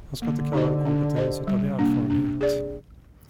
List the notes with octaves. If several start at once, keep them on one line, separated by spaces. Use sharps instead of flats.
D3 A#3
D#4 G4 C5 D#5
D4
G4 C5 D#5
C3 G3
A#3 D4
D4
G#4 D5